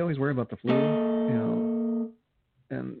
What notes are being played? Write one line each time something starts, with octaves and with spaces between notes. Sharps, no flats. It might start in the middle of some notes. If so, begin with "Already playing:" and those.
A#3 A4 D#5